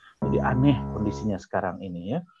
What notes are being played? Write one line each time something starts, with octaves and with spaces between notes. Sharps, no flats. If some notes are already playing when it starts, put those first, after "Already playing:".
C#2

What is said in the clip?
Jadi aneh kondisinya sekarang ini ya.